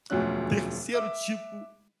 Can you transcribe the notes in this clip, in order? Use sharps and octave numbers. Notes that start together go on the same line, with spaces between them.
E1 D2 F3 F#3 C#4 F#6
E5 D6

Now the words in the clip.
Terceiro tipo